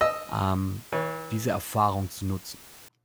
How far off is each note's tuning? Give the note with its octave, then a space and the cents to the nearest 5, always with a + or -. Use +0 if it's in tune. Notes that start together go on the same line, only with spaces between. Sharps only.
D#5 +0 E6 +0
E3 -35 C#5 +0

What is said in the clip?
ähm, diese Erfahrung zu nutzen.